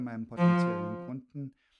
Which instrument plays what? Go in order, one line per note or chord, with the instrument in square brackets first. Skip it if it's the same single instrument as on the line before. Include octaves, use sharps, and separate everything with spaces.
[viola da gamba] F3